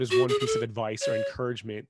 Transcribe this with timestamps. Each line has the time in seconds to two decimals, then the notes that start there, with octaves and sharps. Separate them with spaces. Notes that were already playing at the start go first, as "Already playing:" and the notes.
0.11 F#4
0.29 G#4
0.40 G#4
0.46 A4
1.01 C#5